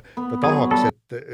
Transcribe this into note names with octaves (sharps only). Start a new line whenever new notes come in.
B3
F#3 G#4
G3 A4